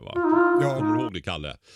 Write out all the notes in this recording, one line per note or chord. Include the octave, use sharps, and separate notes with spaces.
F4
D#4
F4
D#4